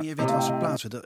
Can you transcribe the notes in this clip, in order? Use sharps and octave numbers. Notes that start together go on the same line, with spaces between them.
A2 C3 D#5
F5
G5
D#5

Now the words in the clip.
meer witwassen plaatsvindt.